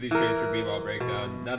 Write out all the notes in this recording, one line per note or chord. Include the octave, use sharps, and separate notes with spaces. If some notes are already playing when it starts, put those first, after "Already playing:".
E3 A#4
B2